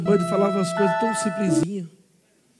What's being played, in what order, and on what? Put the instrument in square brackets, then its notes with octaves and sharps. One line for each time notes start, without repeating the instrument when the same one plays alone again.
[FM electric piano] F3 [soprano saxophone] E5
[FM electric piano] A5 F#6 A6
D#4 E4 D5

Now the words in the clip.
Bud falava as coisas tão simplesinha.